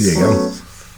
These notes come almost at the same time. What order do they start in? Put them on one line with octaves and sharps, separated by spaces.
F#3 B3 C#4 A3